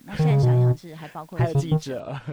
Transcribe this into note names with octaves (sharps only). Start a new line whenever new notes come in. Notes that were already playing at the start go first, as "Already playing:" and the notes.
D#3
C#3
B2
B2
C#3
D#3